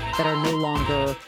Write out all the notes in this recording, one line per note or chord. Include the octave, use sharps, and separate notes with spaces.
A#5
C6
A#5
C6
A#5
C6
A#5
C6
A#5